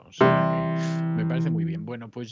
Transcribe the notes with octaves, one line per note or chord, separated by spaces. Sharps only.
C3 E3 G3